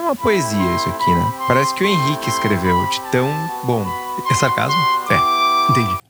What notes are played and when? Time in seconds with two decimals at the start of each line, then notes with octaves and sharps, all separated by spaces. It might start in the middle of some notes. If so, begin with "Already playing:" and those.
0.19 A3 C4 E4 G4 B5
0.59 C6
1.00 C4 G4 B5
1.40 C6
1.81 A3 C4 E4 G4 C6
2.23 C6
2.63 C4 G4 B5
3.03 A5
3.45 B3 F#4
3.85 B5
4.26 G3 B3 F#4 C6
4.67 C6
5.07 B3 E4 G4 D6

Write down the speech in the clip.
uma poesia isso aqui, né? Parece que o Henrique escreveu, de tão bom. É sarcasmo? É. Entendi.